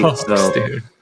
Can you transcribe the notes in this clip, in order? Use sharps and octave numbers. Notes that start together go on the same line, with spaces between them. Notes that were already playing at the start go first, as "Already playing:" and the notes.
Already playing: G#4
C#5
C5
C#5
C5